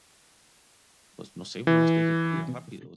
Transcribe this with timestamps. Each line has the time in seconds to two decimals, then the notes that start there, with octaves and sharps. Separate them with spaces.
1.67 E3